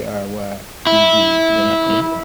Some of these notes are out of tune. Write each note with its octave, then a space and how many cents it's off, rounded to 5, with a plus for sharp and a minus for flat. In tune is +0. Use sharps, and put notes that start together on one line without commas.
E4 -15